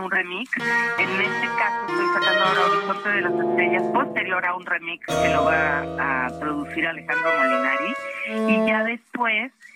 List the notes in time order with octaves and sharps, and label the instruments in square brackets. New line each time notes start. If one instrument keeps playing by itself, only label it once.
[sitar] A#3
B2
A#3
F4
D#5
G3
[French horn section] D2 B2 E3 F4
[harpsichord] E2 C#3 A#4 D#5 C#6 D#6
[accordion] B4
E5
C#5
A3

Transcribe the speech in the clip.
un remix. En este caso estoy sacando ahora Horizonte de las Estrellas posterior a un remix que lo va a producir Alejandro Molinari. Y ya después